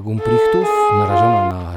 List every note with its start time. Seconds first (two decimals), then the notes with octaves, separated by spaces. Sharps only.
0.20 A4
0.65 G#4
1.10 F4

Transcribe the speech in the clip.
Gumprichtów, narażona na